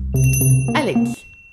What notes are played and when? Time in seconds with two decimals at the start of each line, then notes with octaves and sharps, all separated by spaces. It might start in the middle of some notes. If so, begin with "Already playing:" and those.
Already playing: C2
0.14 C3
0.41 C3
0.68 A#3
0.95 A#3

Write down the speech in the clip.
Alec.